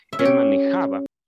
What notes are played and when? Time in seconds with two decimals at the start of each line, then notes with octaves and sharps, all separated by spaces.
0.13 E5
0.19 C#4
0.25 G4